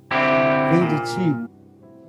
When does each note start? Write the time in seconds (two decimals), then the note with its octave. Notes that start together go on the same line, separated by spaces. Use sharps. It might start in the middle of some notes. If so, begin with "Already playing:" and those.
0.11 D3 C4 E4 G4
0.81 A#2